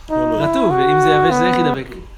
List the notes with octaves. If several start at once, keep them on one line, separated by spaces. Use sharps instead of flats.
D#4
E4
F#4
B3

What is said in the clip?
לא, לא. רטוב, אם זה יבש זה איך ידבק?